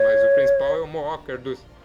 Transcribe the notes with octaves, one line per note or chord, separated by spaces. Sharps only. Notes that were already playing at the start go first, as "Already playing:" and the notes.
Already playing: C#5